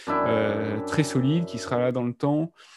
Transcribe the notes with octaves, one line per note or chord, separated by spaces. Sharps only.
F#2 D4 E4 G5